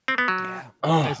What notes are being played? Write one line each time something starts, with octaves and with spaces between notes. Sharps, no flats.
C4
B3
F#3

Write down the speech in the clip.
Yeah. Oh.